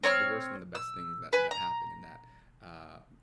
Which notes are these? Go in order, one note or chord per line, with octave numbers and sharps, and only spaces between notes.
C4 C#5 A#5 F6
E6
B4 G#5
A#5